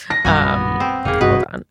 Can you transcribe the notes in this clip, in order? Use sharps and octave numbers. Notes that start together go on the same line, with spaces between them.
A#6
A#1 F#2 G3 A#3 F#4 G#5 A#5
B3
C4
E1 A#3 D#4 G#4
G#1 G2 C3 F#4 B4 D#5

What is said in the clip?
Um, hold on.